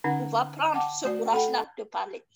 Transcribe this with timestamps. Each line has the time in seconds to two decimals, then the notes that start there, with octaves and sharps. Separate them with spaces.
0.04 D3 C#4 D#4 F#5
0.74 F#5 G5 A5 D6
1.04 A3 F#4 D5
1.33 A4 F#5 G5 B5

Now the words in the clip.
pouvoir prendre ce courage-là de parler.